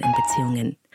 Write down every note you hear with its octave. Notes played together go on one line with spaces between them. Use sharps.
G#5
A#5
A#5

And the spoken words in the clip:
in Beziehungen.